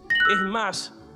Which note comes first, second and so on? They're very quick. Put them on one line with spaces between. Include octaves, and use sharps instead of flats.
A#6 F#7 F#6 E6